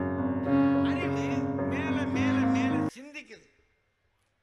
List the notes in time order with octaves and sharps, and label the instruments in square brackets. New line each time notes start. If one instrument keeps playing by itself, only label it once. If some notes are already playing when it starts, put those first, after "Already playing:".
Already playing: [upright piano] G#1 F#2 C#3
G#1
[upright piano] C#3 [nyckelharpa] C#4
[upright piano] F#2
C#3
G#1
F#2
G#1
[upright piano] G#2 [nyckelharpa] C4
[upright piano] A#3
D#3